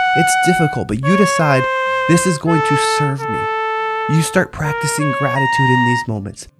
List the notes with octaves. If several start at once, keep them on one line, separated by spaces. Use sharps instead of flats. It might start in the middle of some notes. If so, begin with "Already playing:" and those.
Already playing: F#5
C#5
C5
A4
A4
A#4
C#5
A#5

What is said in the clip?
It's difficult, but you decide this is going to serve me. You start practicing gratitude in these moments.